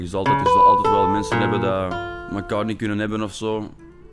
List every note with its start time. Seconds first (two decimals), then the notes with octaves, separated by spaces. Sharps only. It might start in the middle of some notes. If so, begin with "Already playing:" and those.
0.26 C#3
0.46 B4
0.84 A4
1.32 A#2
1.91 F4